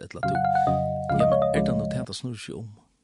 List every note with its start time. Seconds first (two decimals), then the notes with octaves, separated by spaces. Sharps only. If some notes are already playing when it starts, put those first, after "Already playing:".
0.23 F2 C#3 F#3 F5
0.35 F#5
0.45 F5
0.55 F#5
0.67 F2 C#3 F#3 D#5
1.09 C#2 C#3 F3 G#3 F5
1.20 D#5
1.32 C#5
1.42 D#5
1.54 C#2 C#3 F3 G#3